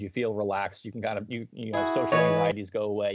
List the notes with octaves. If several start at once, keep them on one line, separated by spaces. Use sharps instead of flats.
E4 F#4 G#4
E3 B4 C#5 D#5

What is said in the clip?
You feel relaxed. You can kind of you you know social anxieties go away.